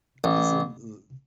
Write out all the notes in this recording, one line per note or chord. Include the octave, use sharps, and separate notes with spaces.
A1